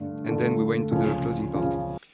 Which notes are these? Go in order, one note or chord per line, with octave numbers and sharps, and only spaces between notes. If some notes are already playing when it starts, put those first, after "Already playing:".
Already playing: G2 D3 A3
G2 D3 A3
C#2 C#3 F3 C#4
C#2 C#3 F3 C#4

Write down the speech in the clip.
and then we went to the closing part.